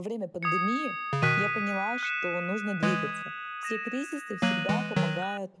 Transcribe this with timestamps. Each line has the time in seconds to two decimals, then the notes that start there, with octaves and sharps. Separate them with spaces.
0.43 D#6 G#6 C#7
1.13 C#3
1.22 B2 D#3 F#6 B6 D#7
2.03 F#6 C#7 E7
2.83 E3 G#3 D#6 G#6 D#7 F#7
3.63 D#6 A#6 E7
4.42 F#3 A#3 F#6 A#6 D#7 F#7
4.69 E3 G#3
4.96 D#3 F#3
5.22 F#6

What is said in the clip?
время пандемии, я поняла, что нужно двигаться. Все кризисы всегда помогают